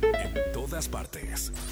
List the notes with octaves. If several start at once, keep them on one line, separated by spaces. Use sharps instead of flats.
A4
E5
E5
C#5